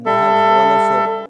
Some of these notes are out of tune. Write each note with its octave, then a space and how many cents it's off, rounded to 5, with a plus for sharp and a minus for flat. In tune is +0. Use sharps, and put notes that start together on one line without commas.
G3 +40 A4 +20 E5 +25